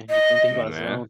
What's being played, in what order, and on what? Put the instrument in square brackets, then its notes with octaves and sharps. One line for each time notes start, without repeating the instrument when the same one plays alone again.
[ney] D#5